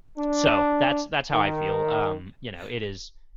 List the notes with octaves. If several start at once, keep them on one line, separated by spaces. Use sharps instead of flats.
D4
D#3